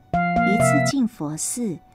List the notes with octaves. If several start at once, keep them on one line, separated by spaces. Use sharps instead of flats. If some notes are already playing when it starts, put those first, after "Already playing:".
F3 F5
A#3 F5
C3 E5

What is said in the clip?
一次进佛寺，